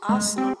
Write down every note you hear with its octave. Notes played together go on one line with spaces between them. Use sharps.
G#3
C4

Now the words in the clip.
aßen und